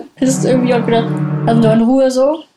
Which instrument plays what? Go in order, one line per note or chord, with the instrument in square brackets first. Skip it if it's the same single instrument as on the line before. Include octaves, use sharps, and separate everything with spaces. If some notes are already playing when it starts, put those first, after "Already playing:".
[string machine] D3 D#3 F#3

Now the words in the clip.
pisst irgendwie und gedacht, lass doch in Ruhe so.